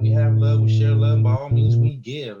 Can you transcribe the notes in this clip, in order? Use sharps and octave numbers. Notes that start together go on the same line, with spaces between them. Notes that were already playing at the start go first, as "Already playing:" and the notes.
Already playing: A2
A#2
A2
A#2